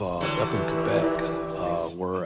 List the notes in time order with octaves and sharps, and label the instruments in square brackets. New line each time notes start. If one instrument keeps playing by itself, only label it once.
[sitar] D3 F#3 G3 [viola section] E3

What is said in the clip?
uh, up in Quebec, uh, where